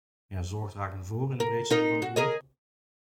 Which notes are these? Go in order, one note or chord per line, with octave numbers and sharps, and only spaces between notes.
A#4
D#4 A#4
F#4
G#4 A#4 D#5